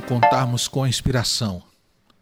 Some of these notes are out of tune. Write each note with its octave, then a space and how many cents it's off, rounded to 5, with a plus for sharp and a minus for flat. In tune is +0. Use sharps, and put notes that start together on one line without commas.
D5 +0 F5 +15 A5 +0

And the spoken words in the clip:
contarmos com a inspiração,